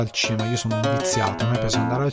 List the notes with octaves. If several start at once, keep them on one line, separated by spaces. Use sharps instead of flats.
A2
F4
D#4
C#3
F#3
A4
E2
A#2
A2
F2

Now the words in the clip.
al cinema. Io sono un viziato, a me piace andare al